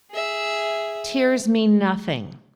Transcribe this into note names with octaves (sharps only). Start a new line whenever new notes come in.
G#4 E5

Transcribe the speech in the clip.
Tears mean nothing.